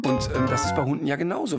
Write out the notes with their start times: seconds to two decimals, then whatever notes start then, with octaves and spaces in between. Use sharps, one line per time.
0.04 G#4 C5
0.18 E1 C2 G#2
0.34 G2 A#2 D3 E3 G3 C5
0.47 C#3 D4 A4 A5
0.63 F#2 F#3 B4 F5